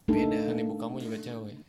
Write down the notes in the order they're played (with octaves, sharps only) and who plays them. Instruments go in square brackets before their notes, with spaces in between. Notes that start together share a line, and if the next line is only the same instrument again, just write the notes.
[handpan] A3 A#3 D4 D#4 A4